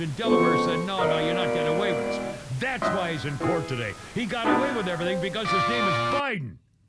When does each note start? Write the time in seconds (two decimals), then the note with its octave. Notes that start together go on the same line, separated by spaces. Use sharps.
0.24 F2 C#3 B3 F4 F#4 A4 C5 C#6
0.99 B2 E3 A#3 A#4 D5 D#5
2.82 F#2 C#4 D#5 E5 C6
3.40 E3 G#4
4.44 G#2 B2 B3 D4
5.00 C4
5.45 F4 D5